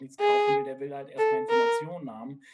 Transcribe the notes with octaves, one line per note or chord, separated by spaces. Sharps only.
G#4
A4
A#4